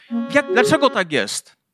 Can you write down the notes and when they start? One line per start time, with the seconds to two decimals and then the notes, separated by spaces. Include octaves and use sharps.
0.10 A#3 C#4
0.48 F#4
0.57 G#4